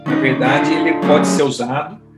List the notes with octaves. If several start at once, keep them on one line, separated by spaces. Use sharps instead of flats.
D#3 C#4 D#4
D4 D#4 F4 A4
F#3 A3 A#3 C#4 G4 G#4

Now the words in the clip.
Na verdade, ele pode ser usado